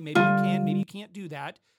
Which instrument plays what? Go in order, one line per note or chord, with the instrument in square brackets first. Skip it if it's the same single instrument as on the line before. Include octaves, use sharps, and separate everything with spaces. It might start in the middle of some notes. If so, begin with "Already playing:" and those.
[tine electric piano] D3 G3 [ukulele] F4